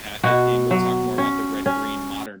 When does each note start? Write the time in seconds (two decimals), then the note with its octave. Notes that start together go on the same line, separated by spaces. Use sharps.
0.23 B2 F#4
0.71 F#3
1.18 C#4
1.66 C#4